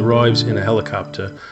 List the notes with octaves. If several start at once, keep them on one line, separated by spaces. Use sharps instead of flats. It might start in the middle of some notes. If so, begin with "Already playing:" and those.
Already playing: A#2 D3 A3 D4
A4
D3
D4